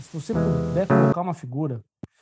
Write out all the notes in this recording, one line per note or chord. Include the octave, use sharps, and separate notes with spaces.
E2 C3 E3 G#3
C#3 F#3 A3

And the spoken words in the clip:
se você puder colocar uma figura,